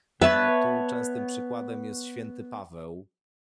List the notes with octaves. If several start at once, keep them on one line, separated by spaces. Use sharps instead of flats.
B3 B4 C#5 E5 A5